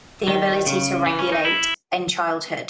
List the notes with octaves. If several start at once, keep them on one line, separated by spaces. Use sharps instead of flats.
D#3
C#3
E3
C#4
D#4
E4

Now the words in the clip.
the ability to regulate in childhood.